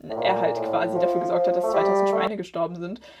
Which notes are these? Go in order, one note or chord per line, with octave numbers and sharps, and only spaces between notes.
A2
A#2
A2
F3
F3
A3
G3
A3